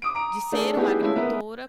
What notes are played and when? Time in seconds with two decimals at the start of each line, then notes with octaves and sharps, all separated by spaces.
0.02 D6 D#6 D7
0.15 A#5 D7
0.52 A3 D4 G#4
0.77 B3 D#4 E4 G4 G#4
1.01 G#3 A3 C#4 E4 F4
1.16 B3 A#4 B4 E5